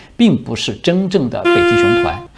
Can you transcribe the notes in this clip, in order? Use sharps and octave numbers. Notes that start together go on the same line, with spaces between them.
F4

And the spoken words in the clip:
并不是真正的北极熊团。